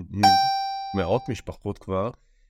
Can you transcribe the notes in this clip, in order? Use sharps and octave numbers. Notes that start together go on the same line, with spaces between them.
G5